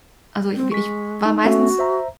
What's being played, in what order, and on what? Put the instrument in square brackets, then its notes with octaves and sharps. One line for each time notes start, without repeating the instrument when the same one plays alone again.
[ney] C4
[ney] G#3 [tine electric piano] C#6 B6
[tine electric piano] D#4
[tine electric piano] A3 C#4 [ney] F#4
[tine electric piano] C5 E5 A#5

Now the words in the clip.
Also ich ich war meistens